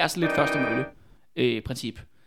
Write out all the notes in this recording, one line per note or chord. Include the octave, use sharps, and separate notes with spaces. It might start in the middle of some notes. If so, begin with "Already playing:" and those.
F#2 E3 D4 D#4 D#5 G5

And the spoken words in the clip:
er så lidt første mølle øh, princip.